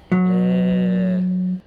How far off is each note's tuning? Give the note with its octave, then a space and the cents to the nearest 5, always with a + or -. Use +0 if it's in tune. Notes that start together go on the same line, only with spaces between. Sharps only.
F#3 -15